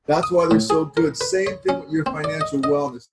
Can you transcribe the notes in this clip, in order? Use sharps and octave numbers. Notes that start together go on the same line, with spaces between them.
D#6
A2
G#4
A#4
B4
C#5
C#4
C4
D5
D#5
D#5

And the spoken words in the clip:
That's why they're so good. Same thing with your financial wellness.